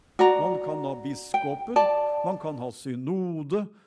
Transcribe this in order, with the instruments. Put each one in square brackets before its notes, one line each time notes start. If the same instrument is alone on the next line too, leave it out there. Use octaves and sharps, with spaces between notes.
[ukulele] F#4 D5 A#5
G5
D5 A5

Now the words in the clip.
Man kan ha biskoper, man kan ha synode,